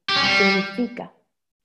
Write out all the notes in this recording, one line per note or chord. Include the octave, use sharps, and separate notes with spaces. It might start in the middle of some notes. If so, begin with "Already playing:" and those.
G4
C#4
G3